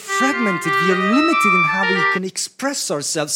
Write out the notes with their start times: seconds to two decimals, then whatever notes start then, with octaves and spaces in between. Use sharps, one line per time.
0.08 G4
0.33 F4
0.65 G4
0.91 D#5
1.12 E6
1.32 D6
1.68 A5
1.82 A#4
1.95 G4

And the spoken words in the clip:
fragmented, we are limited in how we can express ourselves.